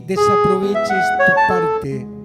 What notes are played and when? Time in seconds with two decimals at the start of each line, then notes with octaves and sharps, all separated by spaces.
0.17 G#4
0.75 E5
0.90 F#5
1.19 C#5
1.37 A5
1.49 A4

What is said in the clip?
desaproveches tu parte